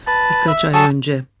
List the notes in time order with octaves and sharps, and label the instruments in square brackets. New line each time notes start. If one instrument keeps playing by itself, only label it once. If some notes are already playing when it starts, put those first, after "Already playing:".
[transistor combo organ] B4 [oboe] A5
[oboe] E5
[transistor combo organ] F#3 G#4 [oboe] A4 [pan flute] A5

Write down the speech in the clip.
birkaç ay önce